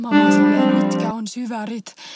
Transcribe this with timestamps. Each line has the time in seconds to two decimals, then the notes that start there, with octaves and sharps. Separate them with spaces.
0.11 G3 D4
0.26 F3
0.42 G3
0.56 C4